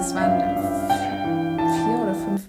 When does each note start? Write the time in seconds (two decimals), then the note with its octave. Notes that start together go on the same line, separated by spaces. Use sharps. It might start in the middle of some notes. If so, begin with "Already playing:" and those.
Already playing: F3 C#4 G5
0.17 E5
0.21 G2 F5
0.56 G2
0.90 G2 G5
1.24 E3
1.58 E3 A5
1.76 A5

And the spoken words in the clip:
es waren vier oder fünf